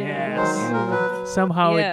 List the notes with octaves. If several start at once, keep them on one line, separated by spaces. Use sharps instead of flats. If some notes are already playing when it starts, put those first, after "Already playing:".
Already playing: G#3
D#3
F#3 C5
C5
A#2
A#4
F#3
B4
F#3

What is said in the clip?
Yes. Being dudes. somehow Yeah.